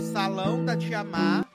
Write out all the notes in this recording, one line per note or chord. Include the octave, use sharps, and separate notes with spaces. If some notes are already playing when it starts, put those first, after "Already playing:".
Already playing: E3 A3 E4 B4
E3 A3 E4 B4
E3 G3 D4 F4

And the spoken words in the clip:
salão da Tia Má